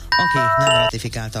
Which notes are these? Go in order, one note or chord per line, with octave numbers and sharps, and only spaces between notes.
B5 G6 A#6
E5
A4 F7 F#7